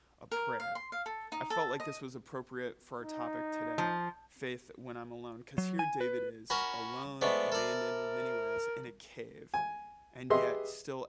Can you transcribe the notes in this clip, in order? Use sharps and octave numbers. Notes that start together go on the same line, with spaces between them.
A#4
F5
C6
F5
A4
D#4
A4
D#5
D#4
F3
F#3
G#5
B4
C#4 F#4 A#4 B5
G#3 A3 B3 C5 D5 E5 B5
A4 A#4 D5
G#5
G4 G#4 B4 D#5 E5 C6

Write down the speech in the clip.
a prayer. I felt like this was appropriate for our topic today faith when I'm alone. Because here David is alone, abandoned in many ways, in a cave, and yet still